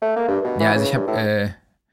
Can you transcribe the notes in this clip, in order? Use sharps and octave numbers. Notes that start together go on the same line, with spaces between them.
A3
A#3
G2
B2
E3
C#3
G2
A2